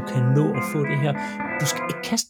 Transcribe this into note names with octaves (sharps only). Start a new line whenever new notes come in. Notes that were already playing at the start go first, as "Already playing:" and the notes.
Already playing: F3 G#3 B3
F3 F4
E4
D4
D4
F3 B3 E4
E4
F3 F4